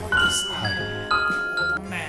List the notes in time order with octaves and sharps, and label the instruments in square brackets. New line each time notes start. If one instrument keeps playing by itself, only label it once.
[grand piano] F#6
[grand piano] F6 [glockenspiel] F#7
[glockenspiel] G#6
[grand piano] D#6 [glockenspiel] F6
[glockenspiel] F6